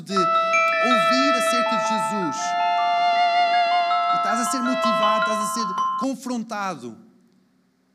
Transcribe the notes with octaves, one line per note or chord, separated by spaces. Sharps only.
E5 E6
E6
D7
A6
E6
A6
E6
E6
A5
A5
A5
F6
F5 A6
A5
D6
A5
B6
B6
G#6
C6
E6
E6
G#6
C6
E5 F6
C6
C6
F6
C6
C6
C6